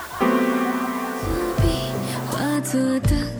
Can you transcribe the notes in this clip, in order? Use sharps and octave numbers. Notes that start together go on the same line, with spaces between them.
F#3 A3 B3 C4 F#4 G4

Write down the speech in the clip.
作笔画作的